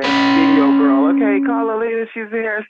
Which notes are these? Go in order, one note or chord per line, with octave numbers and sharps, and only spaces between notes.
C#4 B4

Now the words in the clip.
as the video girl. Okay, call Lolita. She's a